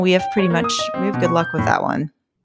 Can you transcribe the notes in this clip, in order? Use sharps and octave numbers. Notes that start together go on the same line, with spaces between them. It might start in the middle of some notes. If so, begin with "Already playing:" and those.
G5
C#5
A#3
D#6
D#5
C4
B2
C#6
G6
A2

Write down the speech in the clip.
We have pretty much, we have good luck with that one.